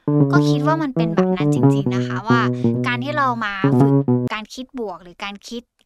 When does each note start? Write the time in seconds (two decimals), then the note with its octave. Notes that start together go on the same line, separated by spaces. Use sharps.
0.08 D3
0.20 C#3
0.36 D3
0.96 E3
1.18 F#3
1.40 D3
1.56 B2
1.63 C#3
1.86 B2
2.30 B2
2.64 A#2
2.75 B2
3.64 C#3
3.72 B2
3.80 C#3
4.08 B2